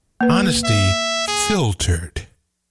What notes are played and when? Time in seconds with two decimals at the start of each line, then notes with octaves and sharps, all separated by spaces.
0.21 A#3 B4
0.64 E5
1.28 G#4